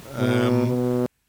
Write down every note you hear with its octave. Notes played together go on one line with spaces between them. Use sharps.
B2
B2